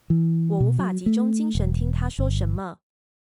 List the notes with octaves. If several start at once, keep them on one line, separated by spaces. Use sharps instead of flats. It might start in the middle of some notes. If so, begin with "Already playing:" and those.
E3
B2
F#3
A3
E1
G1